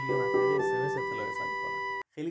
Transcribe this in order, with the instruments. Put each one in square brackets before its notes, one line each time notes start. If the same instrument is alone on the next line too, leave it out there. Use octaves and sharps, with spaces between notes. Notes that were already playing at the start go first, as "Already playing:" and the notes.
Already playing: [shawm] B5
[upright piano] G4 B4
G4
[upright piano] G4 [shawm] A5
[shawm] B5
B5